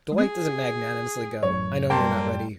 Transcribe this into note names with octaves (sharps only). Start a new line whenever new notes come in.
G#4
A1 F#2 C#5
G3 A#3 G5 A5 C6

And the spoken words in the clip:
Dwight doesn't magnanimously go. I know you're not ready.